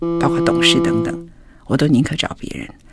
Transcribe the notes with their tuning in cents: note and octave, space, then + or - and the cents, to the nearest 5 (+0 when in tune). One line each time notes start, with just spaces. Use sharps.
E3 +40